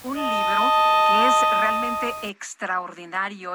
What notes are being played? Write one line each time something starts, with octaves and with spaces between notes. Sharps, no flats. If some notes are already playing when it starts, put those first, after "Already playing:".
D#5 A5